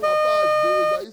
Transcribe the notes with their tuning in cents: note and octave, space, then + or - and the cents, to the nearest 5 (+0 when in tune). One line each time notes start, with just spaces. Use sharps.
D#5 -30